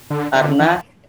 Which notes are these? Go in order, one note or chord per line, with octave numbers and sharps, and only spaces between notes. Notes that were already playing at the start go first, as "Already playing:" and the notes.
D3
D3
E3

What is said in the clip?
Karena